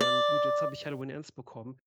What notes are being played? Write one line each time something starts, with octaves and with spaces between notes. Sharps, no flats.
D5